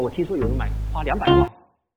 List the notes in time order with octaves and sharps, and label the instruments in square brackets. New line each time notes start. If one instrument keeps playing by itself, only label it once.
[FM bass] G#1
[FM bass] C#2 [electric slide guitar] F4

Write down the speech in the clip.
我听说有人买花两百块，